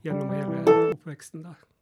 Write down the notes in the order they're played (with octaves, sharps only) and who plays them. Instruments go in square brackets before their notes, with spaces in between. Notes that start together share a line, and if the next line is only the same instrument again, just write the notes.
[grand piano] G3
G3
E3
[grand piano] E3 [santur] A4